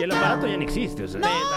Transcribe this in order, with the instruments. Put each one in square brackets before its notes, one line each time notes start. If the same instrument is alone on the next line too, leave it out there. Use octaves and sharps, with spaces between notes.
[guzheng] D3 D#3 F#3 F4 A4 A#4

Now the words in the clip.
y el pero- aparato ya no existe. O sea. No,